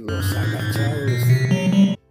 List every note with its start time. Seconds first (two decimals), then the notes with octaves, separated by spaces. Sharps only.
0.09 F#2
0.20 G2
0.32 G#2
0.43 A2
0.60 G#2
0.76 A2
1.08 B2
1.29 C3
1.51 F#3
1.73 G3